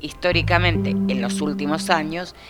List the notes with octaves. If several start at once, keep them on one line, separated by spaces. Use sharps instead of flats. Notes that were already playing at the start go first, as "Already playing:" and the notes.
G#1
G3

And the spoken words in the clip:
históricamente en los últimos años